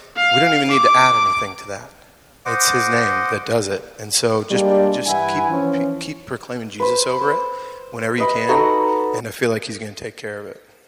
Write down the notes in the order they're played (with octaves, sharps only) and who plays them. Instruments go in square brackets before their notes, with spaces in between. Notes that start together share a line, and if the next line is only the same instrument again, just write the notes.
[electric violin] F5
D6
[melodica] C5 D#5 F#5 D6
[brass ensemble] G3 G#3 A#3 D4 D5
G2 E3 E4 F#5 G#5
E3 F3 C#4
[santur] B4 C5
C5
B4 D#5 B5
D#4 F#4 A4 F#5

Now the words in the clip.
we don't even need to add anything to that. It's His name that does it, and so just just keep keep proclaiming Jesus over it whenever you can, and I feel like He's going to take care of it.